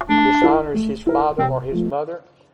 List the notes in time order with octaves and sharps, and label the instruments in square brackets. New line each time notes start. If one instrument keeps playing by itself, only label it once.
[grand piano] A3 [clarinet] D4
[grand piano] E4 A#4
A3
E4 A#4
[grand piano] C3 [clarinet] C4
[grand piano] F3 A3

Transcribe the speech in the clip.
dishonors his father or his mother,